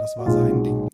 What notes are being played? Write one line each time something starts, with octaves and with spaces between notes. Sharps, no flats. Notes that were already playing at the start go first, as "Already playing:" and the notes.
Already playing: D#5
F#4
B1 A#2 G#3 F4
F#4